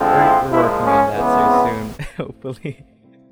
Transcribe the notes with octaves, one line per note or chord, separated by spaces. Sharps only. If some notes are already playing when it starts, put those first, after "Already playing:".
Already playing: D3 F3 G#3 C4
E4
A#2 F3 G#3 E4
C#4
C#3 E3 G#3 B3
C4